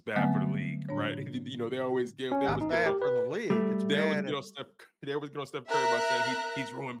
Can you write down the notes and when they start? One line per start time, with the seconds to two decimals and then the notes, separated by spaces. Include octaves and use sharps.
0.16 D3 F#3 G3 A3 B3 C4
0.89 A2 D4 C#5
2.32 C#4
2.48 G#1
2.61 D#4
2.73 A#4
2.86 G4
3.02 B4
3.50 G3 A3
5.69 A#4 E5 A#5 F#6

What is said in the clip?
bad for the league, right? you know they always give they Not always bad on, for the league. It's they bad. always get on Steph they always get on Steph Curry by saying he he's ruined